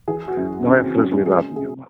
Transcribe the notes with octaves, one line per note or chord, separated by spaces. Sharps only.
E3 G#4
F#4
F#2
C#3 C#4
C4
F#2 C#4
C#4
G#3 G#4
G#4